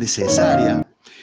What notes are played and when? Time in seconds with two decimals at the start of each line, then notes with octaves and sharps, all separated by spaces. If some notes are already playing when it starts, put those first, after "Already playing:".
0.21 B4
0.27 F#2 D#3 A#3 C#5
0.38 D#5
0.50 F5
0.60 D#3 A#3 D#5